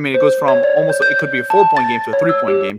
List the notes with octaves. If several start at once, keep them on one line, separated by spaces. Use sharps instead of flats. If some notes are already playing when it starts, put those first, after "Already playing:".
C5
C#5
D5
G6
G6
A5
A6
C#5
E6
G4